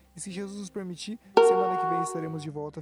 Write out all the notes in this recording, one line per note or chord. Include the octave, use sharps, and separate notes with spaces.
F#4 A#4